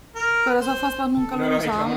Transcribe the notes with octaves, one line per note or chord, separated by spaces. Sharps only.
A#4
C5
A4